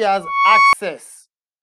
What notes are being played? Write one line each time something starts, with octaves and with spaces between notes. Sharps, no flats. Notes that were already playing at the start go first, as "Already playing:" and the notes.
C#6